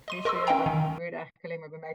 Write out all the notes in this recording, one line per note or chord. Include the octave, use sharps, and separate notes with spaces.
D#5 C6 D#7
A#4 D#5 C6 C#6 E6
C#4 D#5 F5 G5 A#5
D#3